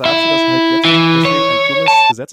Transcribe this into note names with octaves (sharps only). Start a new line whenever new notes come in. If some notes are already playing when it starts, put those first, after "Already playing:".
E4
E3
C#5
A5